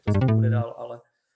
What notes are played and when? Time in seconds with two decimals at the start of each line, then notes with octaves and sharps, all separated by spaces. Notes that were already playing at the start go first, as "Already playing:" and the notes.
0.08 G#2
0.14 G2
0.21 C3
0.28 A2